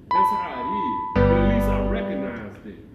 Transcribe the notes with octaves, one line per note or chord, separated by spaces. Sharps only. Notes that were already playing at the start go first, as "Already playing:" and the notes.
A5 B5
G1 G3 B3